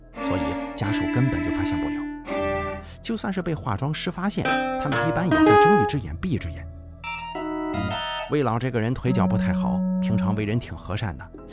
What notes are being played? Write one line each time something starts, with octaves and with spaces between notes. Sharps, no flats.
A#3 C#4 D4
D4 E4
G3 D4 G4
C4
A#2
D#4
G#4
A#5 D6 E6
A#5
D#4 F#4 E5 B5
F#2 A2 D#5 F5 B5 A#6
D#5 E5 F#5 A5 A#5 G6
F#3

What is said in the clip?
所以家属根本就发现不了。就算是被化妆师发现，他们一般也会睁一只眼闭一只眼。魏老这个人腿脚不太好，平常为人挺和善的，